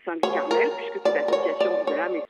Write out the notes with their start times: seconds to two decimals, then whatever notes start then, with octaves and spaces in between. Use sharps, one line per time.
0.23 C#5
0.51 A#4
1.05 D5
1.28 A#4
1.33 C#5
1.60 D5
1.87 C#5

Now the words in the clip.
saint du Carmel, puisque cette association Vie de l'âme est